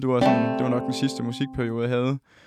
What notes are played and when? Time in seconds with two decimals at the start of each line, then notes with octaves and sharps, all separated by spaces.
0.21 G3 A3 C4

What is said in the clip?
Det var, sådan, det var nok den sidste musikperiode, jeg havde,